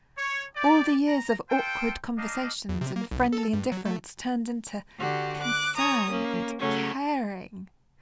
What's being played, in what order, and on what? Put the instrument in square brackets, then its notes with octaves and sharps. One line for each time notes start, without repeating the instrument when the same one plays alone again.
[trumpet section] C#5
G4 D5
A#5
F4 A4 C5 G5
A#3 D4 D#4 D#5 F5
[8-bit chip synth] E2
C3
A#3
B1
A4
G2
F#3
A3
[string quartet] D3 F#4 G4
D6 F#6
C#5 A#5 D#6
A#3 C#4
C#3 F#3 A3 C#4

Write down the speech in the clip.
All the years of awkward conversations and friendly indifference turned into concern and caring,